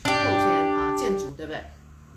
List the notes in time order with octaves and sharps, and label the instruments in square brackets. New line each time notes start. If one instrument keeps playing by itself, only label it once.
[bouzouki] D4 G4